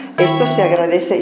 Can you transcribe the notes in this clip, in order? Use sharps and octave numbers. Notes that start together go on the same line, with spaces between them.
D#3 E4 E5 G5 C#6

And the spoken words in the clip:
esto se agradece.